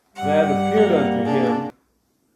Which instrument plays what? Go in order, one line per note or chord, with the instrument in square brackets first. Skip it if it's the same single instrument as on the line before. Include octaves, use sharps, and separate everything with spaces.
[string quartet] G2 F#5 [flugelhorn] G3
[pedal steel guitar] A#3
[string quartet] D4 [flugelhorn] G#4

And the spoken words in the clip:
that appeared unto him,